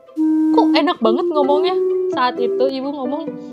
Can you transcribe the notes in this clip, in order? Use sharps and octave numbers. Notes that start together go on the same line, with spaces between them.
D#4
F4
F4
F#4
F#4
G4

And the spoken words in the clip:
kok enak banget ngomongnya. Saat itu ibu ngomong